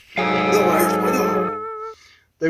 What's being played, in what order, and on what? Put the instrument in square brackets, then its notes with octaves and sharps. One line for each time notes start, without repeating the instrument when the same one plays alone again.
[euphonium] G#2 [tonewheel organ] F#3 G#4 [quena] A4 [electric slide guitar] F5 G#5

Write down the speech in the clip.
no, where's my dog? They